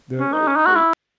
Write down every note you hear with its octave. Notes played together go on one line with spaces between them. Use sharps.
C#4
D#4
C#4
D#4
F#4
E4